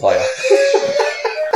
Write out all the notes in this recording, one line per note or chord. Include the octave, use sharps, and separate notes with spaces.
C5
C5
C#5
C#5
D5
D#5